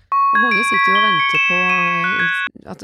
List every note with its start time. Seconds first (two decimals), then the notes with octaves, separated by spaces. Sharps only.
0.12 C#6
0.35 G#6
0.51 D7
0.74 B6
0.95 G7
1.19 C#7
1.35 E7
1.69 D#7
1.88 D#7
2.04 F#6
2.20 G#6